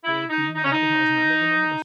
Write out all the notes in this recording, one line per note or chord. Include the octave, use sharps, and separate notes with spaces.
E4
D#4
D#4
C#4
D#4